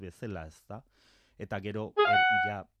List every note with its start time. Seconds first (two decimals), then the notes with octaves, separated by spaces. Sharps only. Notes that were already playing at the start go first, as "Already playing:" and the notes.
1.98 G#4
2.06 F5
2.13 F#5